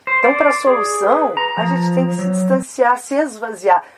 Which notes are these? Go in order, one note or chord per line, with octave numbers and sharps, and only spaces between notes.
C5
D5
G#4
B4
A#5
F3
F#3